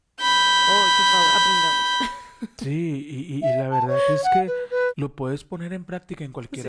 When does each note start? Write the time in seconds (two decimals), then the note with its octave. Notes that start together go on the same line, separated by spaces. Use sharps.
0.22 B5 G6
3.42 E5
3.71 A5
3.87 C#5
4.23 F#5
4.47 B4
4.70 B4